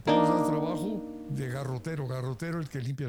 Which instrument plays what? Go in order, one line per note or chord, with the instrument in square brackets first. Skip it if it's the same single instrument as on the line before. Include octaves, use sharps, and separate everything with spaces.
[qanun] A#3 D4 D#4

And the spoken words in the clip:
podemos dar trabajo de garrotero, garrotero el que limpia